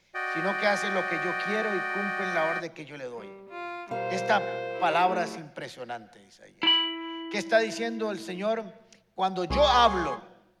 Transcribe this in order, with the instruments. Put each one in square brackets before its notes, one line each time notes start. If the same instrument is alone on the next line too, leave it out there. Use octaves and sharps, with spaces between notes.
[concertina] F#4 D5 D#5 G5
[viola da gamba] G3
F4
[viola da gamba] B2 G3 [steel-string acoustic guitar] F4 A#4 F5 [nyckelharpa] C5
[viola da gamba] E4 G4
[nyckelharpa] A3
[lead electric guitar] E4 B5
[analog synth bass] C2 [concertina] G#4 C#5 C6